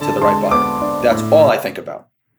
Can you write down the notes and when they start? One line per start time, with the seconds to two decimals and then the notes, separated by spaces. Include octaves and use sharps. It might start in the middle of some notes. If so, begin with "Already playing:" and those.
Already playing: D3 A5
0.21 G#3 C6
0.51 B3 D6
0.81 D4
1.11 A2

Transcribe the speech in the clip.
to the right buyer. That's all I think about.